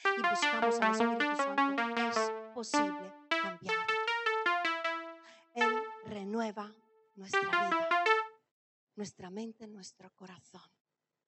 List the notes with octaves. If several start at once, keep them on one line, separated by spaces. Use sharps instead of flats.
G4
F4
D4
A#3
A3
A#3
D4
C#4
C#4
A#3
A#3
A3
D4
E4
A4
A4
A#4
A4
F4
E4
E4
A4
G4
F4
E4
F4
A4